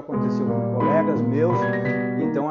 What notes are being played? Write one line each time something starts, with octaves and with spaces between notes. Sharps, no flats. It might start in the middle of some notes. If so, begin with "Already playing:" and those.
B2 G#3 B3
A#2 G3 A#3
D#3 G#3 B3 B5
A#2 A#3
B2 G3 A#3 B5
G#6
A#6
B2 G3 B3 B6
D#3 A#3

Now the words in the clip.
aconteceu com colegas meus. Então